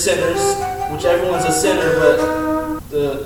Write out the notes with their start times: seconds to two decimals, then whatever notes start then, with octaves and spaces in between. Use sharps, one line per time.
0.20 C5
0.33 G4
0.60 F#5
0.79 G5
1.01 G4
1.32 F#5
1.63 D#4
1.79 B4
2.18 D#4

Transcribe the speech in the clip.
sinners, which everyone's a sinner, but the,